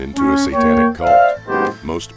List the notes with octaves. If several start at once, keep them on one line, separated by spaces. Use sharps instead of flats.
C#4
A#3 C#5 G5
C5 D5 E5 F5
F#1 G#2 D#3 B3 G4 C5